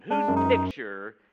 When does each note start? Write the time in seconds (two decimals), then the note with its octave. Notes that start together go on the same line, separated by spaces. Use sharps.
0.10 G#3 D4
0.28 F#2
0.37 D#4
0.45 F#2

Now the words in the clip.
Whose picture